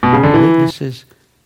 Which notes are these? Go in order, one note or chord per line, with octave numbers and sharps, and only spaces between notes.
B2
C#3
D3
E3